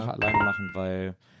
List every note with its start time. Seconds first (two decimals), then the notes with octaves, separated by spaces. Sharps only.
0.22 E7
0.28 C7
0.34 A#5
0.40 F6